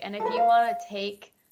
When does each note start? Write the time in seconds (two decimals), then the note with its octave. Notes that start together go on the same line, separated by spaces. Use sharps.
0.20 A4
0.25 B4
0.31 A#4
0.37 F5